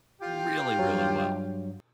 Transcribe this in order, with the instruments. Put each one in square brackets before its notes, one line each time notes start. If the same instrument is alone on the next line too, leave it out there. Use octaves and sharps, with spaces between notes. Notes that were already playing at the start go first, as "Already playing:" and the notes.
[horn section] F4 G4 G5
[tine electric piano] G2 F#3